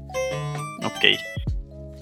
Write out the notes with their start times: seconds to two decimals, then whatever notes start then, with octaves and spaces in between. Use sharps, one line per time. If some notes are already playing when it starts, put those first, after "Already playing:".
0.14 C5
0.31 D3
0.58 D6
0.82 D4
0.95 G5
1.13 E5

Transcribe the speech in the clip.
Ok. Eh,